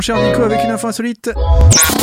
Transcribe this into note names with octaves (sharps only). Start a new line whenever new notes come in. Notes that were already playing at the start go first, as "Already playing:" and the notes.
B2 G#3 C#4 B4 D#5
C#5 F5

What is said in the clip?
cher Nico, avec une info insolite.